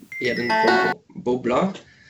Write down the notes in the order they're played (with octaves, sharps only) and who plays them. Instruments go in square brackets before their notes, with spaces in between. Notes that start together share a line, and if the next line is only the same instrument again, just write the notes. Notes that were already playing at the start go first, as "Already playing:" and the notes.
[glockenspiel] C7
B6
A#6
[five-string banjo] A3 [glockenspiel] A5 A6
[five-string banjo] C#4 F#4 [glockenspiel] G6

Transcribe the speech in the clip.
er det en form for boble.